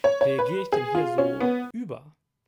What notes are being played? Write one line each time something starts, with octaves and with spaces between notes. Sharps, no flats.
C#5
C#5
B4
G#4
F4
C#4
B3